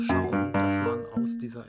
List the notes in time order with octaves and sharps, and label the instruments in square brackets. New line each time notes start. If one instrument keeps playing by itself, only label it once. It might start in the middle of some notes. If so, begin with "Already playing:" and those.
Already playing: [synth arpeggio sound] A#3
[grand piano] F#2
[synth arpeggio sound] F#4
[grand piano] G2
[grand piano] G2 [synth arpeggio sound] D4
[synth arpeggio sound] A#4
A#3